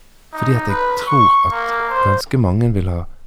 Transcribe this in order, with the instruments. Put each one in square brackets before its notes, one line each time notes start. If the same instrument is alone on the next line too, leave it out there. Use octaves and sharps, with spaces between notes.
[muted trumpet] D#4
B4
C#6
A#3
C5